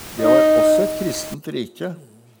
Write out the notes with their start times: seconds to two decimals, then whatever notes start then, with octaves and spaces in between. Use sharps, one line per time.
0.21 D#4